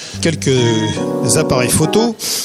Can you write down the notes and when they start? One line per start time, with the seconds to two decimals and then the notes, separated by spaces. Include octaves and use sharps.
0.14 G2
0.57 A2 D#3 A#5 G#6
0.97 D3 F#3 A#3 B3 C#4
1.81 G3 D#4 F#4 G#4